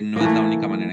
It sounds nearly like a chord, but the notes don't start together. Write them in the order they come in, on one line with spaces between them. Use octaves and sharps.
A#3 E3 A3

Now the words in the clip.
no es la única manera